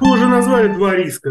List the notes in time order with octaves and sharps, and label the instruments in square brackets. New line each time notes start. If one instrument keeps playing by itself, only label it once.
[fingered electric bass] G3 [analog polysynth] A5